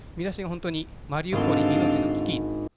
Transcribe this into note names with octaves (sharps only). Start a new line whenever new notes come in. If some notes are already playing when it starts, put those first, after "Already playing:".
G#1 D3 C4 F4